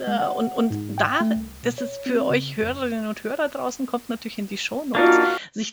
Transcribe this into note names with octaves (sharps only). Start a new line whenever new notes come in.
G#3
F#5
G#2
G5
A3
C2
B2
C#5
C4
C#3
F2
A#3 D4 D#4 F4 F#4 F5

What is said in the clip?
äh, und, und da das ist für euch Hörerinnen und Hörer draußen, kommt natürlich in die Show Notes, sich